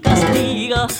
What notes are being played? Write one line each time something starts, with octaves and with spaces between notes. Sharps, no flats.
A2
F#3
F3
E3
G#2